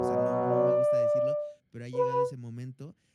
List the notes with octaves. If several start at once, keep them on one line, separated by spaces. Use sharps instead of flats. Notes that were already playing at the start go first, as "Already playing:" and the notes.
Already playing: B2 F#3
D#5
D5
B4